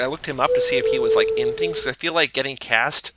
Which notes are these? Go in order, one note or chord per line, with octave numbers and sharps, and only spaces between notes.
B4
A4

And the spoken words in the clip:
I looked him up to see if he was like in things. Cause I feel like getting cast.